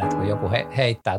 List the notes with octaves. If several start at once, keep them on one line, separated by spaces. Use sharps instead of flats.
D#2 B3 D4 G#4 G#5